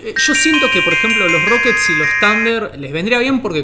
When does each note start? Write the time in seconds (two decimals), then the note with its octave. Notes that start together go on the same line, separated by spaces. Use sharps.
0.16 G6 A#6
0.35 D7 F7
0.54 C6 D#7 G7
0.72 D7 F7
0.91 G6 C7 D#7
1.10 D7 F7
1.28 C6 C7 D#7
1.47 G#6 C7
1.66 D#6 G#6 C7
1.85 G#6 C7
2.03 G6 A#6 D7
2.23 C7 D#7